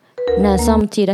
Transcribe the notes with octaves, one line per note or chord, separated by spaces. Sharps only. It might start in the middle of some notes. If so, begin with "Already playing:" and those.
B4
D2 A#4
D2
A#3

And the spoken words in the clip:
När samtida